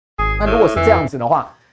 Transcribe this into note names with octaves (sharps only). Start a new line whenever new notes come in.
G#1 G#4
A2
F2 E3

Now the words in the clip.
那如果是这样子的话，